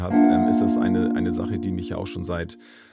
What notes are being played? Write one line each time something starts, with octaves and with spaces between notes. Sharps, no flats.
A#3 D4 F4 E5 F#5